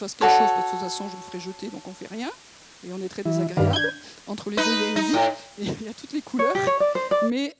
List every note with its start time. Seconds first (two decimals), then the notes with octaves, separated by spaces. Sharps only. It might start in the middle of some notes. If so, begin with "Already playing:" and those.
0.21 F#4 A4 C#5
3.25 E3 E4
3.57 G2 D#3 B4 D5 F5
3.73 D4 G6 G#6
4.57 D#4 B4
4.96 D#4
5.14 A2
6.39 C#5
6.55 G4
6.67 C#5
6.80 D5
6.95 C5
7.11 D5